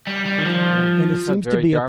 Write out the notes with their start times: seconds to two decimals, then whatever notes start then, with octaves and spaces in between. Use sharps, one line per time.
0.07 G3
0.26 G3
0.38 D#3
0.45 F3